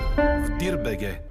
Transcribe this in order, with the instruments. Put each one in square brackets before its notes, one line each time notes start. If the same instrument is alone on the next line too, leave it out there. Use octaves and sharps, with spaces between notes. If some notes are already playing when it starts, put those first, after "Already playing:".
[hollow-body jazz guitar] D4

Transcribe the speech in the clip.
в Дирбеге.